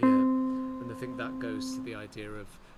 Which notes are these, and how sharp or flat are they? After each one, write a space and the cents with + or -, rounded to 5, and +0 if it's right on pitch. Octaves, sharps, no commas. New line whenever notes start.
C4 -10